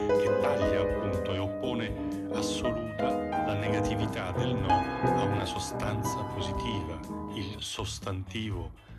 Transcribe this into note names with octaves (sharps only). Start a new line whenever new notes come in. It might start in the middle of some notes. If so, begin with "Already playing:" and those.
Already playing: G#2 G#4
B4
G3 B3 C5
D5
G#2 D#5
G3 B3
G2
D#3 G#3 B3
G2
D#3 G#3 B3
D#2 D#5
D#3 G#3 B3 F5
D#2 G5
D#3 G#3 B3
C2
C3 F3 B3
C2 G#5
C3 F3 B3
C2
B2 G3
C2 B5
B2 G3
D#2
D#3 G#3